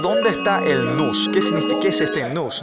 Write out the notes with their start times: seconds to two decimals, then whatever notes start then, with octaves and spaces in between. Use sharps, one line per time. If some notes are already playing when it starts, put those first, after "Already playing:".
Already playing: D#6
0.09 F#4
0.23 C#4 C#6
0.38 F#3
0.53 A#4
0.68 F#4
0.81 D#4
0.97 G#3
1.12 G#3
1.26 G#4
1.40 D#4 D#6
1.56 A#3
1.70 D#5
1.85 G#4
1.99 F#4 G#6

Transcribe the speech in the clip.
¿Dónde está el nus? ¿Qué significa es este nus?